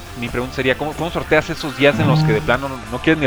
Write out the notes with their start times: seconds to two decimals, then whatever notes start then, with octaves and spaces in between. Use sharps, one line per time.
1.93 A2
1.99 F3
2.04 D#3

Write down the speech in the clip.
mi pregunta sería, ¿cómo, sorteas esos días en los que de plano no, quieres ni